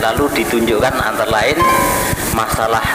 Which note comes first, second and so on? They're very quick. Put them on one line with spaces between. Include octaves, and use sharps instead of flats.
C6 C#5 G5 B5